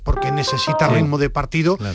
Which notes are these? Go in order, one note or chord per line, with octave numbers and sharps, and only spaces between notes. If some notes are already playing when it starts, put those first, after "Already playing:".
G4
C5
D#4
A3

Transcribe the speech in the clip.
Porque necesita ritmo de partido